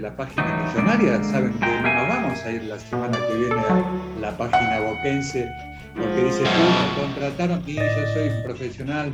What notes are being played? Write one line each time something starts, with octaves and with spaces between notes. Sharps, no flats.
E3 F#3 G3 D#4
D3 G#3 A#3 D5
A#2 G#3 G5 A#5
G4 A#4 E5 F5 G#5
B2
D5
A4
F#3
F#5
F3 G#3
F#2 B2
A2 D5 D#5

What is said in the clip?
la página millonaria, saben que no nos vamos a ir la semana que viene a la página boquense porque dice, uy, me contrataron y yo soy profesional,